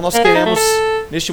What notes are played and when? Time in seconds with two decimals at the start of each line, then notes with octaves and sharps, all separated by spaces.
0.14 A#3
0.25 G#4
0.35 D#4
0.46 A3
0.56 A4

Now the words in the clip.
nós queremos neste